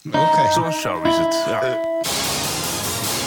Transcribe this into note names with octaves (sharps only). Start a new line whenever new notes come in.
D#4
E4